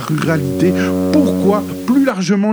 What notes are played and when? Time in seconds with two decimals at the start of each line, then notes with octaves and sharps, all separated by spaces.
0.24 F#2
1.54 F#2